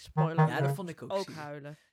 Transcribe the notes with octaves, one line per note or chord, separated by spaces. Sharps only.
D#3
D#3
C#3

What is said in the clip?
Spoiler Ja, alert. dat vond ik ook Ook huilen.